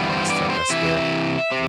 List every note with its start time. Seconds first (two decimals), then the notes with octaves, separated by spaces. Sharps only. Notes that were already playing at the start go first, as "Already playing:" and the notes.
Already playing: G2 E3 G3 B3
0.10 C5
0.30 D5
0.50 C5
0.70 C3 E3 E5
1.52 C3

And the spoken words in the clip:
all that stuff. That's where you